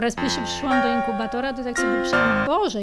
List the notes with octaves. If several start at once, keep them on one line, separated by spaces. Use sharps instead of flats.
F2
C#5 G5 F6 A#6
C4 F4 F6 A#6
G#1 C5 D5 F6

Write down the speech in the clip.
raz pierwszy przyszłam do inkubatora, to tak sobie myślałam, Boże,